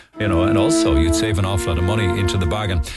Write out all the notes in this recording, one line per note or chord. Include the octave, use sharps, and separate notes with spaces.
A3 E4
A#3 F4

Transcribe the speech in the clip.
You know, and also you'd save an awful lot of money into the bargain.